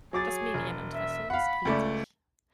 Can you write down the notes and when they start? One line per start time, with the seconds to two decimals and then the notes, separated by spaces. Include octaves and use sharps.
0.13 F#3 G#4 C#5 D6 A6
0.54 E1
0.94 E5
1.30 F5 F#5 B5
1.65 C#2 A3 D5